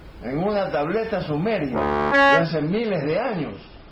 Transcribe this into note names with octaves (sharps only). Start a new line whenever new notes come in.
D2
C#4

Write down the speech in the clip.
en una tableta sumeria de hace miles de años.